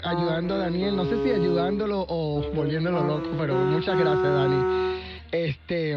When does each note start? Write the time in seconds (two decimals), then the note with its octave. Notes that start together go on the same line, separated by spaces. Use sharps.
0.04 F3
0.43 E3
0.82 C#3
2.35 D3
2.55 D#3
2.74 E3
2.93 F3
3.12 E3
3.50 F#3
3.89 F#3